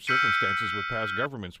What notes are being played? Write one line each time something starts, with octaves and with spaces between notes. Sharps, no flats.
E6 F6 G6 B6 C#7 D#7